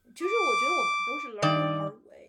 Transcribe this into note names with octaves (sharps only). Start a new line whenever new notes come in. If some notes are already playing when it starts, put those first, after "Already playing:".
D6
G2 D#3 D5